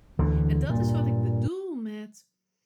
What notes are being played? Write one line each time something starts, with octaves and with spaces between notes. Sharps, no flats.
D2 D3 E3
G2 A#2